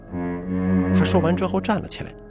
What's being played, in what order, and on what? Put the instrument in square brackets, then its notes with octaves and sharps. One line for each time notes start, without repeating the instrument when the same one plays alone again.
[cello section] F2
F#2